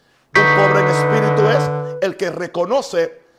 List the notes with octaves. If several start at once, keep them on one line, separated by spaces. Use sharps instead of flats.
D3 D#4 B4 C#6 G6 B6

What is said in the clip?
Un pobre en espíritu es el que reconoce